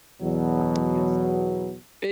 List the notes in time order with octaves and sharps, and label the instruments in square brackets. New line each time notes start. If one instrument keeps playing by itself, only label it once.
[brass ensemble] E2 B2 F#3